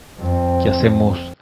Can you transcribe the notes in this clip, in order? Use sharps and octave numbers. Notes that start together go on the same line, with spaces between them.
F2 C4